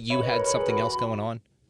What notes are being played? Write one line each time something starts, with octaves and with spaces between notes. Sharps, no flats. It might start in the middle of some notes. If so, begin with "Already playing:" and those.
C#5 E5 B5
B4 D#5
A#4 C#5
A#4 C#5 B5
G#4 B4
F#4 A#4
F#4